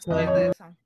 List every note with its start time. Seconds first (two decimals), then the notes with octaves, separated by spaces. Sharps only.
0.10 F2 D#5
0.27 C#5
0.36 F3